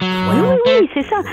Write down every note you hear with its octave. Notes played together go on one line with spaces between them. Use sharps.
F#3
A3